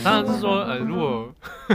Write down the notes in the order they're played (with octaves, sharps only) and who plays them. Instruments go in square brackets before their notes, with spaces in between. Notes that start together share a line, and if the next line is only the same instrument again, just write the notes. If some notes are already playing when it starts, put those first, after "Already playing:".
Already playing: [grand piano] A#2
B3 C#4
C4
A3 B3
A3 B3
A#3
A3
A#3
A3